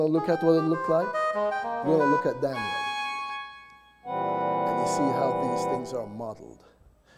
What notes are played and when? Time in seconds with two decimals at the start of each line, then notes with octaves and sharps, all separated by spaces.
0.17 G#4
0.30 G5
0.56 G4
0.73 C5
1.01 B4
1.14 D#5
1.34 G#3
1.51 G5
1.63 A#3
1.83 F#3
1.99 B4
2.54 G#5 C#6
4.06 A#2 E3 G3 C4 B4 F#5